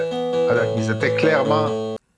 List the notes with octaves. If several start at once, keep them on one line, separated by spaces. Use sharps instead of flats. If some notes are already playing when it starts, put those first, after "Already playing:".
Already playing: E3
B3
E3
A2
A2
E3
A2
A2
A2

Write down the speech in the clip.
Alors, ils étaient clairement